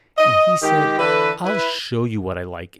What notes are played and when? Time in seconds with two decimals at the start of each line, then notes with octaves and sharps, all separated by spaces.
0.18 D#5
0.63 D#3 G#3 G4
0.98 D3 E3 A4 B4
1.44 E4 B4